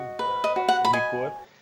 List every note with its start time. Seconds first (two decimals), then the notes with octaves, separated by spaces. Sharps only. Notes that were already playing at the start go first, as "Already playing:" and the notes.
Already playing: F#4 D#5
0.19 B4
0.44 D#5
0.56 F#4
0.68 F#5
0.85 B5
0.93 D#5 G#5